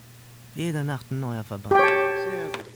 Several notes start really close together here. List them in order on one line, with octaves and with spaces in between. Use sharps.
G4 G5 C#5 A5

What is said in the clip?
Jede Nacht ein neuer Verband. Sehr gut,